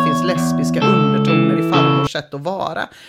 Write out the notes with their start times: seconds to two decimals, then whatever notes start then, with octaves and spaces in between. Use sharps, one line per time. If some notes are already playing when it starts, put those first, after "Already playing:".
Already playing: E2 C#5
0.36 E2
0.81 C#2 A4
1.28 E3
1.74 C#3 A4